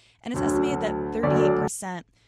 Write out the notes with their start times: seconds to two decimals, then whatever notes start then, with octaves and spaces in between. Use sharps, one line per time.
0.34 D2 D3 F#3
1.23 D2 D3 F#3 D5